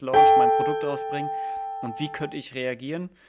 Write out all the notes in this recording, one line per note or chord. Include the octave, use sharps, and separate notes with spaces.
A4 G5